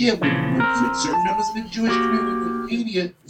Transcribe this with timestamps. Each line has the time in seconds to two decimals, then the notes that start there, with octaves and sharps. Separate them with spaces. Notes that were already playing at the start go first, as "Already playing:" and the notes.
0.21 A#2 C#3 E3 F3
0.60 C4 A#4
1.13 A5
1.87 A#3 F#4 G4